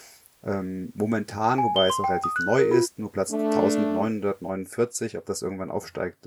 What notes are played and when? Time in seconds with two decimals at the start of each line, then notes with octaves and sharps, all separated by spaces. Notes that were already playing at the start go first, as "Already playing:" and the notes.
1.58 G#5
1.76 G7
1.90 C6
2.04 G5
2.24 D#6
2.36 F#6
2.59 A#4
2.71 F4
3.30 A3 D4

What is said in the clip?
Ähm, momentan, wobei es auch relativ neu ist, nur Platz 1949, ob das irgendwann aufsteigt,